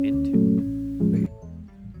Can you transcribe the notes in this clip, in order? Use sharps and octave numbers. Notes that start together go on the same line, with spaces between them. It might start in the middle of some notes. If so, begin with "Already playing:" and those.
Already playing: C#4
A#2 F#3 A3
A2 F3 G#3